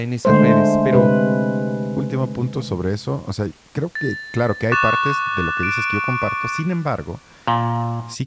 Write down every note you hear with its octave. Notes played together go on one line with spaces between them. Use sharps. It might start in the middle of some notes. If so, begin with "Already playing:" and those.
D3 G#3 A3 C5
C3 G#3 B4
A6
C#6 D6 F#6 A6 E7
D7
A#2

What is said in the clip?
en esas redes. Pero último punto sobre eso. O sea, creo que, claro, que hay partes de lo que dices que yo comparto. Sin embargo, sí